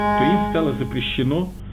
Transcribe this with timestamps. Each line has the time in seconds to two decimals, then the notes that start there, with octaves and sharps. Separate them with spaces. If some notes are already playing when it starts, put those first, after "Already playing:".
Already playing: G#3